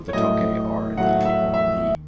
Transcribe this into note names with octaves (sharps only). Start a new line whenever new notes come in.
C#5
A2 F#3 A3 D#5
A2 F#3 A3 F#5
E5
E5